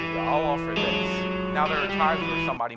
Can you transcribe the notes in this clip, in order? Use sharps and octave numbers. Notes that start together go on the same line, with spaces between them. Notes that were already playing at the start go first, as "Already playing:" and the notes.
Already playing: A1 A2 E3
A1 G#2 F3 F#3 G#3
F#3
G3
G3
F#3
E3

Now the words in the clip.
you go. I'll offer this. Now, there are times where somebody